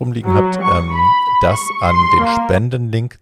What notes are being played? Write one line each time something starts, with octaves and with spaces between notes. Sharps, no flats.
F#3
C#6
B5
C#6
C6
A#3